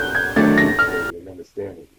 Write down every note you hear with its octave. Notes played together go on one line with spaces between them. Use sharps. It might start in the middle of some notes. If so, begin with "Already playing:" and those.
Already playing: F#6 G6
G#6
D#3 F#3 A3 D4 A6
A#6
F6